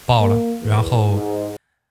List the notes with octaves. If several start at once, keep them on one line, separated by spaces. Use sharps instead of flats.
A#3
E2
G#2